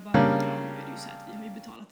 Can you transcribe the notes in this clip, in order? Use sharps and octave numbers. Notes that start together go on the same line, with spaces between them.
C#3 G3 A#3 C#4 D4